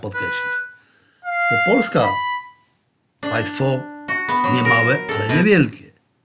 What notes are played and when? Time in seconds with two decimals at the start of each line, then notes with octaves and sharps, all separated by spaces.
0.14 B4
1.25 F5
2.03 B5
3.23 D4
4.08 F#4
4.28 B3
4.44 F#3
4.65 A#4
5.09 A4
5.29 B2